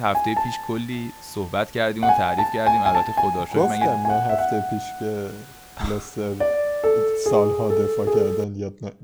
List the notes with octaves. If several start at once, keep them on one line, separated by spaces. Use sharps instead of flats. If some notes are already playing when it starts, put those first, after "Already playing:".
G#5
A5
F#5
G#5
A5
G#5
G#5
A5
G#5
F#5
G#5
G#5
F#5
E5
F#5
D5
A4
G#4
A4
G#4
A4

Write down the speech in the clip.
هفته پیش کلی صحبت کردیم و تعریف کردیم. البته خدا شکر گفتم من هفته پیش که لستر سالها دفاع کردن یاد, ن...